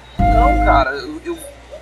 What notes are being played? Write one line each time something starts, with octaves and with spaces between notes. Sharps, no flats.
G#1 F5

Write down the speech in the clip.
Não, cara, eu, eu,